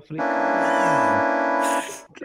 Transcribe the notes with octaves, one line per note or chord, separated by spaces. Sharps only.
A#3 C#4 D4 E4 B4